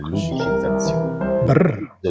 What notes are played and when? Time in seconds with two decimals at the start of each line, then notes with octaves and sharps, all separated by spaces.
0.13 E3
0.31 C3
0.40 A#4
0.50 C2
0.67 C2
0.85 E3
1.03 C3
1.20 C2 C5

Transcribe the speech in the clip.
ludicizzazione. L'utilizzo